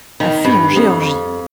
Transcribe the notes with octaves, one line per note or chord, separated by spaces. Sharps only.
D#3
G2
F2